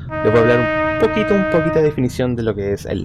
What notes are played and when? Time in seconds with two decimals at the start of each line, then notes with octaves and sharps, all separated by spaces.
0.12 D#4
1.04 D#4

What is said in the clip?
les voy a hablar un poquito, un poquito de definición de lo que es el